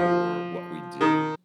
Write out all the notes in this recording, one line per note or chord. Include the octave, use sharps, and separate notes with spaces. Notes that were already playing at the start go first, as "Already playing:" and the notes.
Already playing: F3
D#3